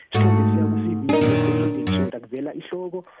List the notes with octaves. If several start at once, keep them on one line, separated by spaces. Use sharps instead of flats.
G#2 A3 F#4
D4 D#4 G#4 A#4
F#2 A#2 D#3
F#2